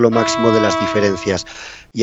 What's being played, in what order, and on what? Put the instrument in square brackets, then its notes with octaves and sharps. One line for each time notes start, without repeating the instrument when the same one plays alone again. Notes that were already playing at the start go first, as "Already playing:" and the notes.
[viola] E4 C#6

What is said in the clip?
lo máximo de las diferencias. Y